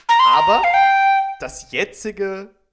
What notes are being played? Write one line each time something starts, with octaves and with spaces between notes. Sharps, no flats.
A#5
C6
C6
A#5
F5
G5